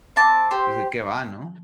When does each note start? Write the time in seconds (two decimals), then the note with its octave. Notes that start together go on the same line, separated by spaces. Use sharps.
0.16 C4 A5 D6
0.51 G4 C5